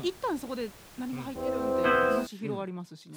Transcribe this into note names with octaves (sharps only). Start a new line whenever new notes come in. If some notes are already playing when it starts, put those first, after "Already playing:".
E2 C4
B3 E4 C5